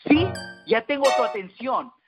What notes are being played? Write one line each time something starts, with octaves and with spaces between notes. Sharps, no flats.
F#2 A#2
G6
F#4 D#5 F#5 A5 D6